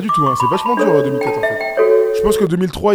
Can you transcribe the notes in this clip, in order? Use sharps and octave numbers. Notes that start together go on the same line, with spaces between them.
D6
C#6
B5
A5
B5
D4 A4 C#5
G5
A5
E5
G5
F#4 A4 C#5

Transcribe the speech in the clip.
du tout. Hein. C'est vachement dur euh, 2004 en fait. Je pense que 2003,